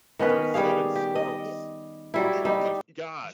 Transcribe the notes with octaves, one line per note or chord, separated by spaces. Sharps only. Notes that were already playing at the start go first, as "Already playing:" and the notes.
D#3 B3 C#4 B4
G3 G4 G#4 F5
G4
D#5
F#3 G3 E4
G3 D#4